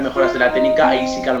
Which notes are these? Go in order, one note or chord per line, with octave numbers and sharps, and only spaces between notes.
F4
D#4
C4